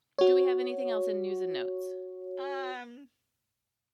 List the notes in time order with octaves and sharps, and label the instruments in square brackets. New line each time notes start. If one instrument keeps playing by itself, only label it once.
[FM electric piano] F#4 C#5